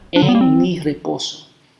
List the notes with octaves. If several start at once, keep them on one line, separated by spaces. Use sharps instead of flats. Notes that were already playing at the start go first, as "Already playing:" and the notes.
D4
D3
B3
A#3
C4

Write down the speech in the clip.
en mi reposo.